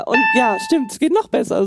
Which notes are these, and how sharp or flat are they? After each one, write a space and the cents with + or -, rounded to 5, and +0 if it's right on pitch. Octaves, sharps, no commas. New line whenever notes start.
A5 +5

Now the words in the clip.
Und ja, stimmt, es geht noch besser.